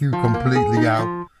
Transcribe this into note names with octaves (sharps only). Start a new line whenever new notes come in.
F3
A#3
G#4
D#4
F3